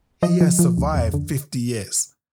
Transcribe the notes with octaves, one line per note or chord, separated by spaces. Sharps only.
F3 D#5
F3
F3
D2
F2
D3